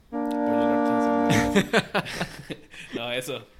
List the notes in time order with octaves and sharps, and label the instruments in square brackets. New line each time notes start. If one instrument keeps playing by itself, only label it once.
[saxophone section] A#3 D4